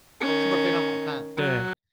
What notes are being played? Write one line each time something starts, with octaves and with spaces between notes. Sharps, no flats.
D#3 C#4
F#3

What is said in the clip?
是不是非常好看？对。